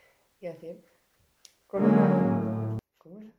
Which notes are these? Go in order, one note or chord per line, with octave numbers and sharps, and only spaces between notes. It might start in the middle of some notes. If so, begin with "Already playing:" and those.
D3 F#3 G#3 A#3 C#4
A2